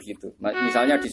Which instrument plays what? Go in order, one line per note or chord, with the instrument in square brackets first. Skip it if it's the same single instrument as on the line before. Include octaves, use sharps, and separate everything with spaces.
[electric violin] F#4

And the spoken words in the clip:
gitu. Misalnya di